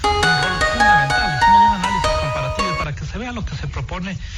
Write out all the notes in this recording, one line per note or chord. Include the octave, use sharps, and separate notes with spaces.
G#4
F#5
C#5
D#5
G#5
F#5
A#5
B5
D#5
C#5